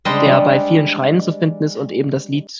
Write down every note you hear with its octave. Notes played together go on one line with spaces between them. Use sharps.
G3 G#3 D4 C5 D#5